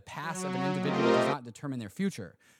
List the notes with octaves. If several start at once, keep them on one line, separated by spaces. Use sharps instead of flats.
F#3
A3 C4 F4 G4 A#4 D#5